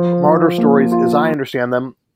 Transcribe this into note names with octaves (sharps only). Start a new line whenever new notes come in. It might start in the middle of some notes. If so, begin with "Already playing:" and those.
Already playing: F3
F3
A#3
F4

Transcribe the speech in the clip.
martyr stories, as I understand them,